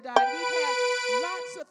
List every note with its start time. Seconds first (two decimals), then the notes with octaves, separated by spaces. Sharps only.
0.16 B4 G5 D7